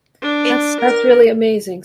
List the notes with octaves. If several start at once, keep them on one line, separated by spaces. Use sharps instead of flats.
D4
A#4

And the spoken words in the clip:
that's that's really amazing.